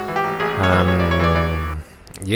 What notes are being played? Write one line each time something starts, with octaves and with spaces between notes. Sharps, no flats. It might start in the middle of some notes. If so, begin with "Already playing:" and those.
Already playing: G#2 F#4
E3
G4
A1
A1 G#4
A1
C#5
E3
A1 C#5
D5
A1
C#5
E3 D5
E3 D5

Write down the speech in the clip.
Y